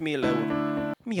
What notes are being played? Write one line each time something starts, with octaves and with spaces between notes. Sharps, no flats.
D3 A3 E4
D4
D4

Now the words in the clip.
Mille úr? Mi